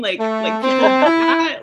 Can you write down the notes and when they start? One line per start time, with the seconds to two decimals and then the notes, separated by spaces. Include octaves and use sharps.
0.19 A3
0.62 C4
1.05 E4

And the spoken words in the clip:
like like people do that.